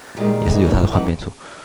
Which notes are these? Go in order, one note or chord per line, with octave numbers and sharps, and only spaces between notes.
A#2 D#3 G3 G#3
D3 E3 D#4 F#4
C#3 A3 C#4
F#2 F3 A5
D2 E3 C4 D#4 F5 F#5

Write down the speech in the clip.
也是有它的方便处。